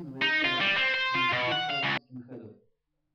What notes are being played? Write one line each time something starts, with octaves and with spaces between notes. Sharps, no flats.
D#4
F4
G3
C4
C5
F4
B2
F#5
F5
C#2